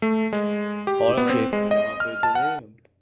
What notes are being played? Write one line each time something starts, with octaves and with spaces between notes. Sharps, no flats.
A3
G#3
G4
B3
C4
G#3
D#5
F6
A5
F#5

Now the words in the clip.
Oh là, bon, j'ai l'air un peu étonné.